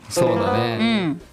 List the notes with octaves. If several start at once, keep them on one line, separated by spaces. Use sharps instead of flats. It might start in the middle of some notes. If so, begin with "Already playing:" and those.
F3
E3
A#3
B3
A#2